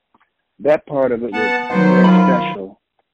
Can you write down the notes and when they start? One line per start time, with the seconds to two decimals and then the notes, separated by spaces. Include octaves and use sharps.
1.33 B3 F#5 A5
1.70 D#3 F#3 B3 C5 F#5
2.04 F4 B5